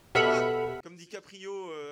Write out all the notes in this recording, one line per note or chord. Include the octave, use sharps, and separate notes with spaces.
B2 G4 A4 E5 F#5 B5 F6 C#7